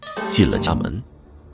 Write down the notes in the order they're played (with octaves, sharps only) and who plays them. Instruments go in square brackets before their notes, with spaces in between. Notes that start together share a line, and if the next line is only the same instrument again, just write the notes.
[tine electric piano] D5 D#5
[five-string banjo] G3 A3 A4 [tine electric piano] C5
[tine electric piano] D2 G2 A#2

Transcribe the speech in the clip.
进了家门。